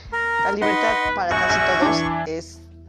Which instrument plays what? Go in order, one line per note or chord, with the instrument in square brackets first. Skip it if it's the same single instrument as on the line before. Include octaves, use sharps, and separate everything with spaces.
[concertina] A#4 [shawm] A#5
[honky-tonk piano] D#4 [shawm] B4 [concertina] D#5 F#5 C6
[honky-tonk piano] A#1 [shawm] F#4 [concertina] C#6
[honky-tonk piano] A#1
E3 D4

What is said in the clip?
La libertad para casi todos es